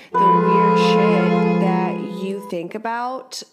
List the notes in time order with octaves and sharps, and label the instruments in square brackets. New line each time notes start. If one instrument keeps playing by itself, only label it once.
[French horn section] F3 [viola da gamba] G#3 G#4 [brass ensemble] F4 A4 [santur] B4